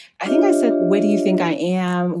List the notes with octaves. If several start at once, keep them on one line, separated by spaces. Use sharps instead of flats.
D4 F4 G4 C#5 D#5 E5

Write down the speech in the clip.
I think I said, what do you think I am?